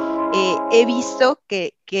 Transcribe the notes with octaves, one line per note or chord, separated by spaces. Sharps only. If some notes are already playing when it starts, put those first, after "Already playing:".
Already playing: G#3 C#4 E4 C5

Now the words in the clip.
eh, he visto que,